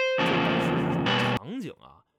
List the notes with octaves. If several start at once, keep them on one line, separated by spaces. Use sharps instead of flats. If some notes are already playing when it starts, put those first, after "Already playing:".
Already playing: C5
E2 C#3 F3 A#3
B2 G3 A#3 B4